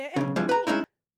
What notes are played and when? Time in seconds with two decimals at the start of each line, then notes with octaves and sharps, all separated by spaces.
0.16 B1 C#3
0.36 G2 C3 F3 G3 G#3
0.49 B4 A#5
0.67 G#3 A3 C#4 D#4 E4